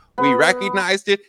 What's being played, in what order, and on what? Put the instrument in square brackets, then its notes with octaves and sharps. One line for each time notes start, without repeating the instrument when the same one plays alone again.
[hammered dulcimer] B3 B4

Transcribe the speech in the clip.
We recognized it.